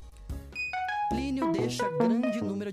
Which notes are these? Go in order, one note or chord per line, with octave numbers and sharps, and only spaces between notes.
D#7
F#5
G#5
C#2
E4
B2
B4
A#3
D#5
G#2